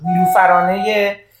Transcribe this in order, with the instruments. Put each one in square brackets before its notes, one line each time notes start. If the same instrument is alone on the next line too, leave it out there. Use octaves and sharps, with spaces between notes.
[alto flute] F#5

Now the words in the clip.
نیلوفرانه